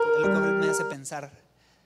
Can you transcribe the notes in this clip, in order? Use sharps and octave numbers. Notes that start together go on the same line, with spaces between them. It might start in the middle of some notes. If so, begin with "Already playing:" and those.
Already playing: A#4
G3